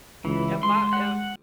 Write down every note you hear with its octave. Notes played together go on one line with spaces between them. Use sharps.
C#2 E3
G#3 C6
F#5